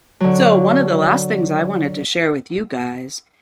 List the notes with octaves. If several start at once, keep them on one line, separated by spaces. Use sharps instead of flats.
D3 F#3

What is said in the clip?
So, one of the last things I wanted to share with you guys